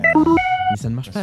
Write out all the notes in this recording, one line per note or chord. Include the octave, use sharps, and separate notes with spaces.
E5
D#4
E4
F#5